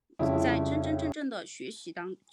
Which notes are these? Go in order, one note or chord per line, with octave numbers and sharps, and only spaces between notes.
F2 C#3 G3 E4